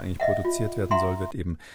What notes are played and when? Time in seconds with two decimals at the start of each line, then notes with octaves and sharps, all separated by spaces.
0.20 D#5 E5 F#5
0.45 F4
0.91 E5 F#5 A#5 C6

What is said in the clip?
eigentlich produziert werden soll, wird eben